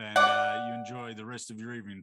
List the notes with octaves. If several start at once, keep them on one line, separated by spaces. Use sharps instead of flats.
D5 F#5